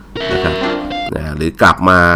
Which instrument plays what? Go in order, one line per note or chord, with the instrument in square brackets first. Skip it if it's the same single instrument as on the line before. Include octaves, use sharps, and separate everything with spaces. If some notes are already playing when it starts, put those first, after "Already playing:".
[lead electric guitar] A#4 E5
[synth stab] F#4
C4 D4 F4
[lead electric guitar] F5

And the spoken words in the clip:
นะครับนะหรือกลับมา